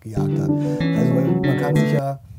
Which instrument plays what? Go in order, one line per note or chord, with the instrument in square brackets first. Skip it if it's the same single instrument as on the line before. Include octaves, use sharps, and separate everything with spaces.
[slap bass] D3 [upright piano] G3
[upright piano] E3
D4
B3
[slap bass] E3 [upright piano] C#4
[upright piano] A3
C#4
F#3
[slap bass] C#3 [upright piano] D4
[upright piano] B3
[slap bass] D3 [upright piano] A3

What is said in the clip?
gejagt hat. Also weil man kann sich ja,